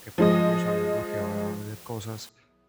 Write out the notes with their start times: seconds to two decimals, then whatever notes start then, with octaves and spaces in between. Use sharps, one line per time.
0.18 F3 G#3 D#5